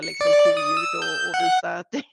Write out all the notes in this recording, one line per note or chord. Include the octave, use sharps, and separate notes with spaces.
C#7
D5
D#6
E6
G6
F#5